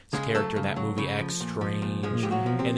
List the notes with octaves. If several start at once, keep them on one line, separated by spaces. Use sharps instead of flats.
C#3 G#3 G#4
F#3 A3 A4
C#3
F#3
C#3
F3
A#2
F3
A#2
F3 G#3 G#4
A#2 G4
F#3 F#4
F3
C3 C4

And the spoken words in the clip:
character in that movie acts strange. Mm-hmm. And